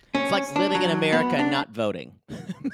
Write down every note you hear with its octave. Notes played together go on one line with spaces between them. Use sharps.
C#4
D4
F#3
B3
D4